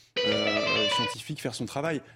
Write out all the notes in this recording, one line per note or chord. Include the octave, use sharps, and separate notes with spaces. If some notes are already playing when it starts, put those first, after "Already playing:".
B4
D5
E5
D5
C5
D5
B4